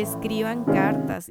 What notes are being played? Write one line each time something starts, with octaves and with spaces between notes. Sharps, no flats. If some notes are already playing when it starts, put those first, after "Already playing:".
Already playing: A1 A2 F3
C3 D#3 G#3 C#4 F4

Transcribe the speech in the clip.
escriban cartas.